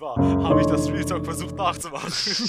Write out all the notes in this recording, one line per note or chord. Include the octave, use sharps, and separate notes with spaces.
C#2 F#2
F1 D3 E3 D#4 C#5 C6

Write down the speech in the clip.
war, habe ich das Real Talk versucht nachzumachen.